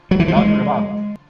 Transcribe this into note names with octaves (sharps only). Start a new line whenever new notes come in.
F#3
E3
F3
G#3